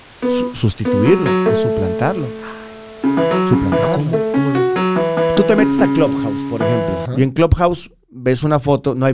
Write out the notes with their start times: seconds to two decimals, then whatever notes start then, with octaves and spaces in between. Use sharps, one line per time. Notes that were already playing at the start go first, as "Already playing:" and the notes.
0.22 B3
0.85 B3
1.05 F#3
1.26 F#3
1.46 A3
3.04 C#3
3.17 E3
3.31 F#3
3.52 C#3
3.72 E3
4.13 A3
4.34 C#4
4.55 F#4
4.76 F#3
4.96 E3
5.17 E3
5.37 E3
5.58 C#3
5.79 C#3
6.61 E3